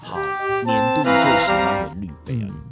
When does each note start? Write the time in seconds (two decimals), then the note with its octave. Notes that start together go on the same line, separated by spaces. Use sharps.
0.15 G4
0.66 C4 A5
1.05 E3 C4 E4 B4 F5 A#5
1.47 G3